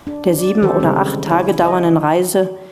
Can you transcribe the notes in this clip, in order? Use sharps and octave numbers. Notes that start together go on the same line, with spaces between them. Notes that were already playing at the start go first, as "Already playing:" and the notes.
D4
D5
D#3 E3 G4 A4 C5
C#3 G3 G#3 C4
E4 C#5
D#5